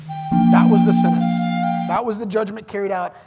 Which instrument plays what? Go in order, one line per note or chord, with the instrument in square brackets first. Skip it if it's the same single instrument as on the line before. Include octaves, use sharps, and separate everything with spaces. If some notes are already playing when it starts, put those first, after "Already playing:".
Already playing: [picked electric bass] D#3
[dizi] G5
[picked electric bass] F3 A#3 D4 [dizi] G5
[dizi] G5
F5
F5
G5